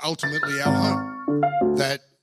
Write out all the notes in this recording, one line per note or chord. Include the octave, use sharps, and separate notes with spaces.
A6
F6
G#1
C#6
D3
F5
D2